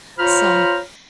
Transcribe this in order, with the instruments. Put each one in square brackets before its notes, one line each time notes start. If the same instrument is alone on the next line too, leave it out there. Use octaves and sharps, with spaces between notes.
[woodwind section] F4 C5 C#5 A#5 B5 F6